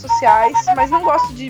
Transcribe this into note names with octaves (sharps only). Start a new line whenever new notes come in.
A#5
A#5
A#5
A#5
F#5
A#5
B5
A#5
B5